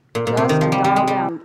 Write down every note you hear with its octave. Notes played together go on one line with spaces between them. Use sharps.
A#2
A#2
C3
D#3
F3
G3
G3
G#3
G3